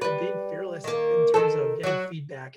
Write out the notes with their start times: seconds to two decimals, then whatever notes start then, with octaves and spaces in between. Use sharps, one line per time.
0.01 G3 B4
0.84 D#3 A#3
1.34 D#3 A4
1.83 F#3 F#4